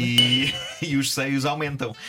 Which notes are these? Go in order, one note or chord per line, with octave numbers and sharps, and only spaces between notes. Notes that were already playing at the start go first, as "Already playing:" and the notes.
F#7